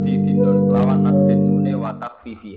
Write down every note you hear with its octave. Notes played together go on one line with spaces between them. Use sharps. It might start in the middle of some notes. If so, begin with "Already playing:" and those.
Already playing: G2 D3 G3 A#3
B4
C#5